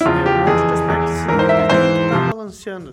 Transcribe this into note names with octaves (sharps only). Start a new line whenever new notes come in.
E4
E2 C#3 F3 F4
G4
F2 E3 G#4
E2 E3
G#2 E3 A#4
C5
E5
E5
G#2 E3 C5
C3 F3